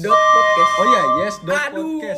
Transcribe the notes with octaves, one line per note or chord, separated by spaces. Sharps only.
D#5 C6 D6